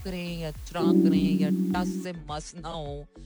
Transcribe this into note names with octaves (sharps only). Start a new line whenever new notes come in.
F#3 G3 C#4 D4 E4 F#4